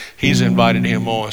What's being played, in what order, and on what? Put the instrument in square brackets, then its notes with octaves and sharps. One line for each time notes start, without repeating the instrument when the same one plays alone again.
[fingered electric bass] B2 F#3